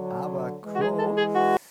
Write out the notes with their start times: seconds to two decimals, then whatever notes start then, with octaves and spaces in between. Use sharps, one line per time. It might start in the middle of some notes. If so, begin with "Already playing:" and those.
Already playing: D3 F#3
0.63 E3 G#3
0.75 F#4
0.81 G#4
0.99 A4
1.17 G#4
1.35 F#4